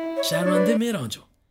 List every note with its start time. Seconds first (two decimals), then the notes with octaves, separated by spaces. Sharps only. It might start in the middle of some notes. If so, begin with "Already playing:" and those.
Already playing: E4
0.17 C#5
0.31 D5
0.45 D4 C#5
0.54 B4